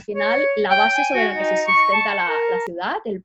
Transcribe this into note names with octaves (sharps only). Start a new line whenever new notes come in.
C#5
G5
G#5
F#4
D#4
C#6
A5
A#4